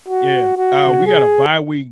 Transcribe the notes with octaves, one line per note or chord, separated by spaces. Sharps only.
F#4
F#4
G#4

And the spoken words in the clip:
Yeah, uh, yeah. we got a bye week.